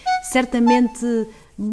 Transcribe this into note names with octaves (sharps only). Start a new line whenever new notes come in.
F#5
A5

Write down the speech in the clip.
certamente